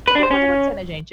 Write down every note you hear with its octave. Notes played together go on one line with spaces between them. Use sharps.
B4
D4
C5
C#4